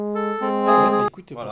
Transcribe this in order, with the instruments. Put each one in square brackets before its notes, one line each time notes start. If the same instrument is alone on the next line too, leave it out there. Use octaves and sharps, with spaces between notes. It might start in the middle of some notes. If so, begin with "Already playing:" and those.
Already playing: [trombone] G#3
[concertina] A4
[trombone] G#3 [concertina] C4
[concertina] G#4
G#4